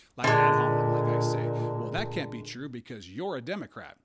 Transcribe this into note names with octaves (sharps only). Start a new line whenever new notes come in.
A#2 D3 G#3